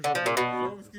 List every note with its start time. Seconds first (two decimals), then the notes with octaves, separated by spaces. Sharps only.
0.04 D3
0.15 F3
0.26 A#2
0.37 B2